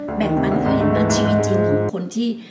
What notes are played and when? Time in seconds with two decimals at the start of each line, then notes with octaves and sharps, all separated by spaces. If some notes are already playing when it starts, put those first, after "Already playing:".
Already playing: D4
0.08 D2
0.22 D#3
0.37 C3
0.51 D2
0.66 G#2
0.81 A3
0.95 E3
1.10 G#2
1.25 G#2
1.39 G#3
1.54 F3